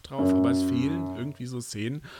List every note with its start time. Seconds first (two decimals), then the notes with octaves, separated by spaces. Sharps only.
0.19 F#2